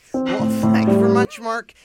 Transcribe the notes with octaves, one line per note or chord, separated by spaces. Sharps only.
C4
A2
A2
G3